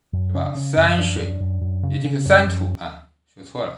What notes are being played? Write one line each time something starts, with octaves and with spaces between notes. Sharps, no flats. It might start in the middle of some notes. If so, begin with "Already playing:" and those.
F#2
C#3 C#4
D4
C#3 C#4
F#2
F#2 D4
F#2
F#2
F#2
C#3
C#3
F#2 C#4
F#2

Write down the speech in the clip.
是吧？三水，也就是三土啊，说错了。